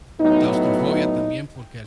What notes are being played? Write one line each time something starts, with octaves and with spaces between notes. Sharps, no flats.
A2 F#3 B3 D#4
D#4
D#4